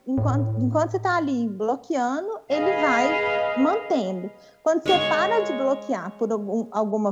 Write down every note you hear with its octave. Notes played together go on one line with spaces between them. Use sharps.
A2
G#4 B4 D#5 F5
G#3 C#5 C#6